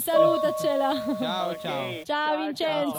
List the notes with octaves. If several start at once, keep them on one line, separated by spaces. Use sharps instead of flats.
D5 D#5 C#6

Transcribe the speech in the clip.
salutacela. Ciao, Ok, ciao. Ciao, Vincenzo.